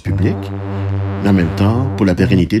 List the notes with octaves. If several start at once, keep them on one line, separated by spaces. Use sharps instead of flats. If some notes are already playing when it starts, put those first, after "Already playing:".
G2
G2
B2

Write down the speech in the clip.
public, mais en même temps pour la pérennité